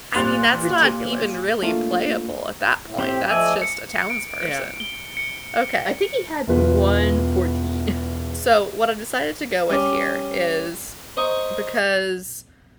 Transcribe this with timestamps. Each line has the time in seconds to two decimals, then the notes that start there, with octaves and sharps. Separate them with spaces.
0.14 A#2 G3 C6 F#6 A6 F7
1.63 A3 A#3 D4 F4
2.84 A2
2.98 C4 G4 G5
3.30 F3 A3 D5 D#5 G#5 E6
3.62 C#7
4.10 D7
4.80 G7
5.17 C#7
6.47 E1 E2 F4 B4
9.70 G3 C#4 D6
11.17 C5 D#5 A#5 C#6